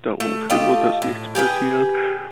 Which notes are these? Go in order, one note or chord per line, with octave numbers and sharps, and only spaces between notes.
A3
A3 F4 G4 D#5
A2
G4 G#4 B4 G5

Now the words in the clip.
darum kümmert, dass nichts passiert.